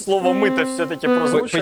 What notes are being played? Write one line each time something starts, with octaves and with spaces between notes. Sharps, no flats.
C4
B3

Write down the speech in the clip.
Слово «мы»-то все-таки прозвучало.